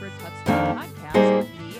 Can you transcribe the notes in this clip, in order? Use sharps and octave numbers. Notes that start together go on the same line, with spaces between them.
F2 D#3 A#3 D4
G3 A#3 D#4 G#4 C5